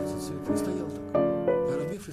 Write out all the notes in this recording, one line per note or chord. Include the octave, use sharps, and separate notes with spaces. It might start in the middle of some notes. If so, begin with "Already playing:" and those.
Already playing: F#2 D3 F#3 C#4 D5
F#2 D3 G#3 D4
C#3 F3 A3 F4 D5
B4